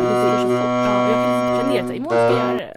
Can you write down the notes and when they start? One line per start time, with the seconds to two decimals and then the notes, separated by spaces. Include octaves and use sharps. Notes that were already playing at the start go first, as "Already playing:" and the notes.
Already playing: B2
0.49 B2
2.11 A#2
2.30 B2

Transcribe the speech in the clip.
Det Precis. går så fort. ja, och jag kan liksom inte planera så här, imorgon ska jag göra det.